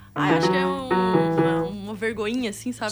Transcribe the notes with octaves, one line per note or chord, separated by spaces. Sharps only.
D3
E3
F#3
F#3
E3
E3